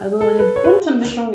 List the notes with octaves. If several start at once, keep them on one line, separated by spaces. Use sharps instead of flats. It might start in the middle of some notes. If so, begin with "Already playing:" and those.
A4
B4
C#5
B4